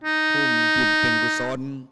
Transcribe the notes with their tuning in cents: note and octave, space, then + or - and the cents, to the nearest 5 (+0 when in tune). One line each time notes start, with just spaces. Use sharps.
D#4 +0